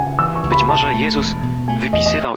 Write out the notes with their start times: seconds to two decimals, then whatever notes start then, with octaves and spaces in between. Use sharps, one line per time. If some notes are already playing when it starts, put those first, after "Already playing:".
Already playing: C#3 F#5 G#5
0.19 E3 E6
0.35 C#6
0.43 C#2
0.52 B5
0.68 B2 A5
0.94 A3
1.18 E1
1.43 B2
1.68 A3 G#5
1.93 E2 D#5
2.06 D#5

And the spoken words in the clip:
Być może Jezus wypisywał